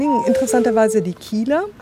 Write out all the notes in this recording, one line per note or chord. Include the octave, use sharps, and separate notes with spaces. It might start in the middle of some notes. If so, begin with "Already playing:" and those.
A#5
C5
A4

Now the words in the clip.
Dingen interessanterweise die Kieler,